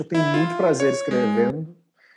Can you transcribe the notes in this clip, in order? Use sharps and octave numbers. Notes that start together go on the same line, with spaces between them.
E4
F4
C#5
G#3